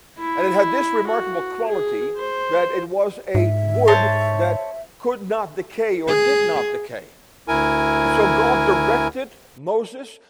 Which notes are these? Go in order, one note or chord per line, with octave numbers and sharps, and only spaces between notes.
E4
F#4
G#4
C5
G#2 E5
C5 C#5 A5
G#4
D2 E4 A#4 G#5